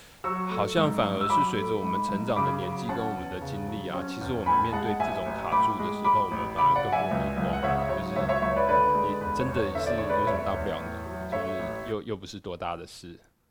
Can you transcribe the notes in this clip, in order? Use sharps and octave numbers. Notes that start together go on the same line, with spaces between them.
F#3 C#6 E6
A3
G#2
G#2
E6
F#3 B5 D6
A3
G#2
G#2
C#3 B5 D6
F#3
C#4 F#5 A5
E2
C#3
F#3
C#4
E2
A2 G#5 B5
G#3 F#5 A5
A1 E5 G#5
A1
A2 B5 D6
G#3
A1 B5 D6
A1
C#3 B5 D6
D5 F#5
F#3
E5 G#5
C#2
C#2
F#5
C#3 C#5 E5
F#3 C#5
C#2 C#5 E5
C#5 E5
C#2 C#5 E5
B4 D5
D3 B4 D5
G#3
E2 B4
C#5
E2
C#5
D3 E5
D5
G#3 C#5
B4 D5
E2 C#5 E5
E2
A2
F#3
A3 C#5 E5
A1